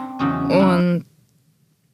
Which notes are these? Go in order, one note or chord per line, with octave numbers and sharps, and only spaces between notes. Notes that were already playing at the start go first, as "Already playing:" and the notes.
Already playing: C4 D4
E2 C#3 F#3 C#4 D#4
D4 E4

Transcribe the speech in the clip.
Und